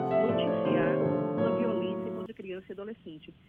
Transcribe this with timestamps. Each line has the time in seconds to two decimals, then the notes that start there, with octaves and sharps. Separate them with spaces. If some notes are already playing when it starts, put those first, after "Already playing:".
Already playing: C3 F3 A3 F#5
0.11 E5
0.29 A2 F3 A3 D5
0.47 C#5
0.65 C3 D#3 G3 A#3 C5
0.83 C#5
1.00 D3 F3 A3 C#5
1.37 A2 F#3 A#3 C#5